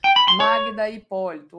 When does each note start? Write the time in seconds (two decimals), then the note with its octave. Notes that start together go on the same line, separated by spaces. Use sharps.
0.04 G5
0.16 B5
0.28 C6
0.40 C#5